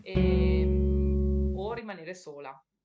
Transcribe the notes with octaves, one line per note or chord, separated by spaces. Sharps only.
C#2 F#3